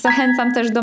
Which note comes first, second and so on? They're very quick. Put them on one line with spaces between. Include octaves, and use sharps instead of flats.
A#5 G#6 B6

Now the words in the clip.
zachęcam też do